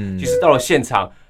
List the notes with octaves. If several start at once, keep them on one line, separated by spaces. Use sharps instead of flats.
B4
D#5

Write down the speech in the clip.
其实到了现场